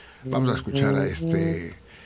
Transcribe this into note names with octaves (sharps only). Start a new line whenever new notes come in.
C3
C#3
E3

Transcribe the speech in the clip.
Vamos a escuchar a este